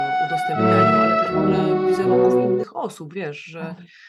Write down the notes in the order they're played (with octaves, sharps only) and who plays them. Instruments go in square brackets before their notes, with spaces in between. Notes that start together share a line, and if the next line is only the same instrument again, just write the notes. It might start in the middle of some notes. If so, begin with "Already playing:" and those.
Already playing: [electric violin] F#5
[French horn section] A2 F#3 A3 [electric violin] E5
[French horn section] D#2 D#3 G3 D#4 [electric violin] F#4
[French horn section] B2 F#3 B3